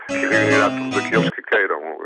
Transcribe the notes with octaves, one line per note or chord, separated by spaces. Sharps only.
C#4 E5
A1 C#4 D#4 E5
C#4 D4 E4 F4 C#5 D5
C3
B3 D#4 E4 E5
F2 C#3 E3